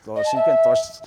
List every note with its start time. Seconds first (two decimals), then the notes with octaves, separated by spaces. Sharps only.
0.16 D#5
0.26 A5
0.36 E5